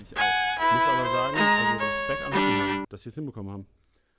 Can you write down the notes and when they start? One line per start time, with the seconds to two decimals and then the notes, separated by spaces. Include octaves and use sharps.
0.16 F#5 G#5
0.58 E4 B4
1.02 C5
1.35 G#3 A#5
1.79 C#5
2.31 G3 D4